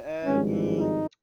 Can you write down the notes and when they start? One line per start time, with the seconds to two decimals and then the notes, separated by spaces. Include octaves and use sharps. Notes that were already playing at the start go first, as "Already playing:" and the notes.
0.24 G#1 G2 F3 G#3 C#4
0.77 D#4